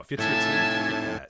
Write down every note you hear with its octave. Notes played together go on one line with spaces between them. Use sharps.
F2 A2 A3 E5 G#5 A5